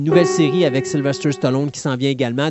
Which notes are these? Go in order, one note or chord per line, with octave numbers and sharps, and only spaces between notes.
G3 F#4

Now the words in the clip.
une nouvelle série avec Sylvester Stallone qui s'en vient également.